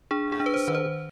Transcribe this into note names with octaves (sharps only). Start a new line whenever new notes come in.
D4 G#4
G#4
D4
B4
C5
D#3 B4
C5